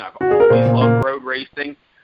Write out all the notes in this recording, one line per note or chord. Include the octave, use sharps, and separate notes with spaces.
F#4
G#4
A#4
A#2 C5
A#2
A#3